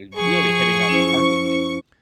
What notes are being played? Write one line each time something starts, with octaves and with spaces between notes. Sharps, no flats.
F#2 F3 G#4 C#6
C#4 E4 C5